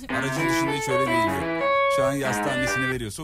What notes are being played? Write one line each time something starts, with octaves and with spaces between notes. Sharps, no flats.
C3
E3
A4
C#5
E4
C#3
E3
C#5
G#2
D4
G4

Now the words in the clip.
Aracın dışında hiç öyle değildi. Şu an yastığı annesine veriyorsa